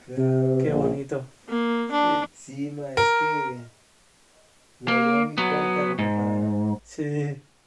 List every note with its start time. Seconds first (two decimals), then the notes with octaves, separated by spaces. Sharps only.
0.18 C3
0.67 A#1
1.49 A#3
1.91 D4
2.97 A#4
4.88 A#3
5.38 F#3 B3
5.99 G#2